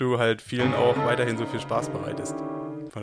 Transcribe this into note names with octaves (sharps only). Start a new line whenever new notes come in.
B1 G#2 C#3 E3 G#4
C#3 D#4 A4
D2 B2 D#3
G2 D3 D#3
C#4 E4 G4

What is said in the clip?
du halt vielen auch weiterhin so viel Spaß bereitest. Von